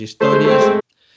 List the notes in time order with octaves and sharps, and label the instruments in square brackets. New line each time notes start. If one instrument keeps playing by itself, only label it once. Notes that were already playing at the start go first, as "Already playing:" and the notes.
[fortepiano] A3 [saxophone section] C5
[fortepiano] G#3
[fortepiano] A3 [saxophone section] C4
[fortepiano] G#3